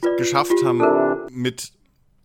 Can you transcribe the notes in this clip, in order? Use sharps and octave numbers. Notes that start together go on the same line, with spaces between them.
F4 B4 D5
F4 G4
C3 E3 D4 A4 A#4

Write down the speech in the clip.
geschafft haben mit,